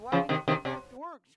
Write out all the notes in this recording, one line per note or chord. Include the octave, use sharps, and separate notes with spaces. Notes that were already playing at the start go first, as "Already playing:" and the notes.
C#3 F3
C3 D#3
C3 D#3
C3